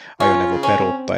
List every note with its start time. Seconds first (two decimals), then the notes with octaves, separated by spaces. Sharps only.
0.20 C#4 F4
0.49 C#3
0.63 C#4
0.79 C4